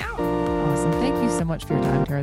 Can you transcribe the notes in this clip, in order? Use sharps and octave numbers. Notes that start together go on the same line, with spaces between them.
F3 D4 A#4
C3 G3 A#3 F4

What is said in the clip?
out. Awesome. Thank you so much for your time, Tara.